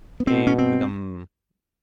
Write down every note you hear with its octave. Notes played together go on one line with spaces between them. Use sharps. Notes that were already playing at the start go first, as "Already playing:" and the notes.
B3
B2 C4
C#4
C4